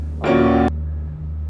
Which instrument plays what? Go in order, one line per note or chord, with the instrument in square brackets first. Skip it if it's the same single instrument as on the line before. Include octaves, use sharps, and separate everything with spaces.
[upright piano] A#1 A#2 A#3 C#4 [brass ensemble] F#4